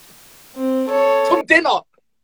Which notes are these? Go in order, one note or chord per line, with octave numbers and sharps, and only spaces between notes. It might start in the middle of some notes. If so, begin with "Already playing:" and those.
C4
A4 C#5